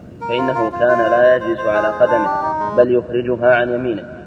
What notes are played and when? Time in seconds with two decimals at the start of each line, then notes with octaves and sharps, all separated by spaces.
0.21 A#4
0.38 F4
0.55 F4
0.72 F4
0.88 F4
1.05 C5
1.23 C5
1.40 C5
1.57 C5
1.74 G#4
1.92 C5
2.08 D4
2.25 G4
2.42 D#4
2.59 G#3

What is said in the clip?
فإنه كان لا يجلس على قدمه بل يخرجها عن يمينه.